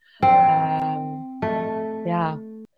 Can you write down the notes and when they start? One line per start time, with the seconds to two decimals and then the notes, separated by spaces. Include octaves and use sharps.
0.23 C4
1.42 A3